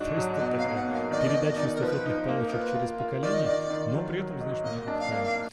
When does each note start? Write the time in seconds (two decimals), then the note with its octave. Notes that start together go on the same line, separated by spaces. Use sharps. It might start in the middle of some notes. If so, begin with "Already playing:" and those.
Already playing: G#2 D4 F#4
0.17 F#3
0.36 D5
0.40 B2 D#5
0.58 F5
0.64 B2
0.76 F#5
0.88 A#3
0.94 F5
1.11 D#3 D5
1.19 D#5
1.27 D5
1.34 D#3 D#5
1.41 D5
1.49 D#5
1.56 D#4 D5
1.75 A#4
1.82 F3 B4
2.06 D#4
2.29 A#3
2.48 A#4
2.52 F4 B4
2.75 F4
3.00 F4
3.22 D#3 D5
3.34 D#5
3.45 D#3 D5
3.70 D#3
3.94 F#3
4.17 F#3
4.40 G#2
4.64 A#3 D#5
4.88 D4
5.00 F5
5.11 A#3
5.24 F5